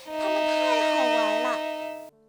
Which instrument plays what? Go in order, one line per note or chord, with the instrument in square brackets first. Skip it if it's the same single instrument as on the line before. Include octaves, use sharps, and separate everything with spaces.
[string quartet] D#4 E5